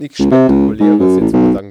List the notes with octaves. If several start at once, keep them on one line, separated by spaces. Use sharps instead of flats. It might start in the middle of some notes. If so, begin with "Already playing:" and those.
C#2
C3
C#2
G#2
F#2
A1
B1